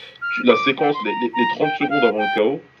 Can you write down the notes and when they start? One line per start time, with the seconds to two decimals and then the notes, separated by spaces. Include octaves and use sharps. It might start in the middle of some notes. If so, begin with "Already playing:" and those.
0.22 F6
0.50 D6
0.78 G5
0.94 C6
1.06 A#5
1.33 A#5
1.62 G5
1.81 G5
1.90 F5
2.18 G5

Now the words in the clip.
tu- la séquence, les, les- les 30 secondes avant le chaos,